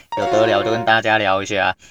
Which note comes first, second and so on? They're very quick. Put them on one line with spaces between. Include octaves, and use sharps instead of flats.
A#5 C#5 F5 F#4 F4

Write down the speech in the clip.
有得聊就跟大家聊一下。